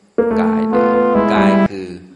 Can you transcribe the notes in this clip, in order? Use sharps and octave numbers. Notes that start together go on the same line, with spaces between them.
A#3
A3
B3 F4
B3
G#3 E4
G3